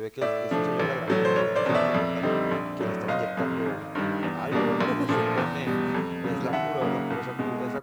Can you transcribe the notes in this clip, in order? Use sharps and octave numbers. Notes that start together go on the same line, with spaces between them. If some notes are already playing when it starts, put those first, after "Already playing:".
A2 D5 E5
F3 A3 D4
A1
A2 F#3 A3
C5
F1 C#5
C5 D5
E2 B2
D5 E5
F2
D3 G3 C4 D#4
A#1
A2 F#3
F#1 D#5 F5
F2 C3
G#1
G2 D#3 G3
E2
B2 G3 A#3 D4
A#1
A#2 F3 A3
E2
B2 G3
F2
C#3 F#3
D#2 E5 F#5
C#3 F#3 A#3
C2
B2 G#3